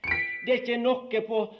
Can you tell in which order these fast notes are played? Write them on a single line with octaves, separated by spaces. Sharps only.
C#7 D7 B6